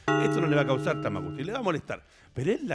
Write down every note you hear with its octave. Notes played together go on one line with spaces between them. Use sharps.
D3 D#4 G#4 E6 F7